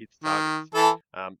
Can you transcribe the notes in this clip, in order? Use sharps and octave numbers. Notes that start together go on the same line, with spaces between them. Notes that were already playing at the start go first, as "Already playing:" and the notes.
D#3
E3 A4 A5